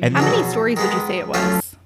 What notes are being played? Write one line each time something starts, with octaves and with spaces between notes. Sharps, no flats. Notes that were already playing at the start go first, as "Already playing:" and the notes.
Already playing: E3 F3
E2 B2 F#3
D#3 G#3 B3
F3 F#3 A3 C#4 F4